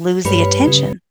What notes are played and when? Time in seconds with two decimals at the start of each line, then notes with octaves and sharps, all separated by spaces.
0.25 G2 G3 B4 C#5 B5 C#7
0.67 C#3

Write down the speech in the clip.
lose the attention